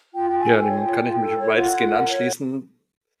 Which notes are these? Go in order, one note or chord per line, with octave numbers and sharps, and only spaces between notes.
F4 G5
F4 G5
G#5
A4
G5
C#5
F4
F4
A4
C#5
F4 F#5
F4
A#4
C#5